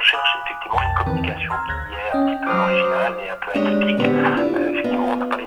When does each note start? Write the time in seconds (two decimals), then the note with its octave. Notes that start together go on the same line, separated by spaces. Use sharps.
0.14 F5 G#5 B5 D6 D#6 F#6
0.73 B1 F2 G5 A5 A6
1.06 D#3 E3 C4 A#4 B4
1.21 E2
1.50 A#5 C6 E6 F6 G#6
1.68 A1 D2 F#6 G#6 A#6
2.11 C#4 D#5 G5
2.47 F#3 C5 D6 D#6 F6
3.54 G#3 D4 G4 C#5 D#5
3.97 A2 D3 G3 B3 C4 G4
4.37 D4 E4 F4
4.84 B3 F4 D#5 F5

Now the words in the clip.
cherche effectivement une communication qui est un petit peu originale et un peu atypique. Euh, effectivement, on n'a pas les